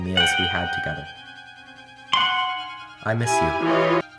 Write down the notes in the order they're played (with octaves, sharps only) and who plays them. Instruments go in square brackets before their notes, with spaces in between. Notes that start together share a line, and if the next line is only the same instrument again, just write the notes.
[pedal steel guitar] F#5 G5
F#5 C6
[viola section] E4 G4 G#5
E3 F4 G4 C#5 D#5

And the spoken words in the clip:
meals we had together. I miss you